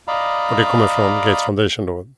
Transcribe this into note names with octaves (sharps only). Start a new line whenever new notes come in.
D5 D#5 F5 A#5 B5